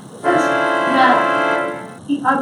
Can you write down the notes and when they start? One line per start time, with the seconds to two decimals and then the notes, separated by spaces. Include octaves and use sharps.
0.24 C#4 D4 E4 F4 A4 C5